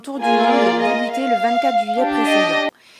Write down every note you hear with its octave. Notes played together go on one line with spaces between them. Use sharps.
A#3 F4 G#4 G#5
D5
D#5
F5
D4 G4
D#5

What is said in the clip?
tour du monde, débuté le 24 juillet précédent.